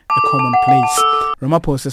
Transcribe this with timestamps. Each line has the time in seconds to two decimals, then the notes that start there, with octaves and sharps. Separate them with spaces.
0.10 A5 D6
0.24 A4
0.39 A5
0.53 F#5
0.68 F#5
0.83 A5
0.97 A4 E6
1.13 A4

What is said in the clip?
a commonplace. Ramaphosa